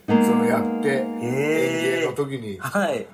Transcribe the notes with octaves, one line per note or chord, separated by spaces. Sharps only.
G#3 A#3 B3 D#4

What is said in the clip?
そのやって園芸の時にはい。